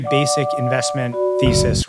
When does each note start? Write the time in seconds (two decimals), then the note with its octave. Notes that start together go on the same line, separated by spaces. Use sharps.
0.04 D5 F#5 D6
1.12 F#4 D5 B5
1.45 F#1 D2 A#2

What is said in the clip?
basic investment thesis,